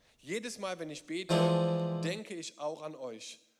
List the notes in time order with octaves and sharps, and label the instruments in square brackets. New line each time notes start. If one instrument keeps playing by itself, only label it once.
[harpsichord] E3 F3 G#3 C4 D4 E4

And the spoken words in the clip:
Jedes Mal, wenn ich bete, denke ich auch an euch.